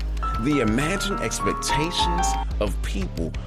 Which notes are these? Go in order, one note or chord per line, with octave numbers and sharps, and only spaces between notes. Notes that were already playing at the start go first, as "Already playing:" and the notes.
D3 E6
G3 E6
D3 E6
F6
A#3 E6
C#3 C#6
F3 A#5
C#3 A5
G5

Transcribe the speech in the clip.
The imagined expectations of people